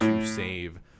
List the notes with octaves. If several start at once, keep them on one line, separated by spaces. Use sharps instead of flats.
A2